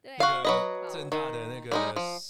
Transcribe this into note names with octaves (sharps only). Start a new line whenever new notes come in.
F#4 F5
F#3 B4 D#5
D#3
G3 G#3 D#4
F3